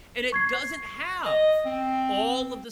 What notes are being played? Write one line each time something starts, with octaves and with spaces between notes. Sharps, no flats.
C#6 G#6 C7
D#5
C4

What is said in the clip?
and it doesn't have all of the